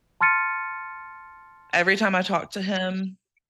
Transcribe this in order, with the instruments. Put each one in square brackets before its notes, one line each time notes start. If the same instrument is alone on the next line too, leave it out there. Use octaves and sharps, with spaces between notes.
[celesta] A5 C6 F6 A6 C#7 D#7